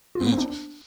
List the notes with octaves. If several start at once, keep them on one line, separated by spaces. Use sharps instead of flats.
F4
B3
A#3
C4
D4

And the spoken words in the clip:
Понимаете?